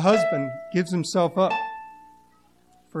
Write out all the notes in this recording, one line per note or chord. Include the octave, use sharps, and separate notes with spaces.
E5
A5